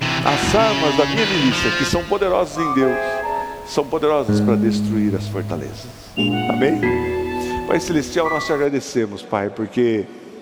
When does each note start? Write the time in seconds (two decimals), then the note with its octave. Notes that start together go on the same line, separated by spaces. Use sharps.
0.01 C3 E3
0.26 E2 B2
0.59 C#3
1.17 D#3 B4
1.52 F3
2.55 F#5 C6 D6 D#6
2.80 G#4 C5 E5 G5
3.24 D5 A5 A#5
4.29 G#2
6.17 G2 A#2 G#3 F7
6.32 F#5
6.83 E2 F#4 A5 C7
8.25 C#6 D6 B6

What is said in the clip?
as armas da minha milícia, que são poderosas em Deus, são poderosas para destruir as fortalezas. Amém? Pai Celestial, nós te agradecemos, Pai, porque